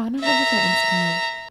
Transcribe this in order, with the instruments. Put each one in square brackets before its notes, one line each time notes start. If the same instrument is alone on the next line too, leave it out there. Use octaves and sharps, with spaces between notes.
[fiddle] E5 A#5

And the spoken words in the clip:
I never look at Instagram.